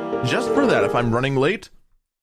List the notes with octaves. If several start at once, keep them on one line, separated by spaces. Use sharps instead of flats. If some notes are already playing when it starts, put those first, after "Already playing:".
Already playing: E3 G3 A#3
A#4
A4
A#4
A4
G#4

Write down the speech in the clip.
just for that. If I'm running late,